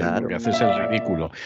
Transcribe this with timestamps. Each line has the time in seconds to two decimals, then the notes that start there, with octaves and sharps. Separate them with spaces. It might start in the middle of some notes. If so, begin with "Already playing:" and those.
Already playing: A#2
0.45 F5
0.53 E5
0.62 D5
0.70 E5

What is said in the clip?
Claro, porque haces el ridículo.